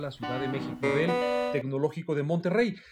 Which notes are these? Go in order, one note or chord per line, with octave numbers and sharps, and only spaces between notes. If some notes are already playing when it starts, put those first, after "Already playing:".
D4 F#5
F#2 B2 D#3
C#3 A#3 D4
B3
D5